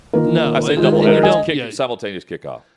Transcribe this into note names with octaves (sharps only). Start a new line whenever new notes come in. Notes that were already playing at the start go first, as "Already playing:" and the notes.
D#3 A#3 F4 A#4
D#3 G#3 F4 G#4
A#4
A#4 D#5
D#5 G#5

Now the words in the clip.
No, I say doubleheader. It's kick, yeah, simultaneous kickoff.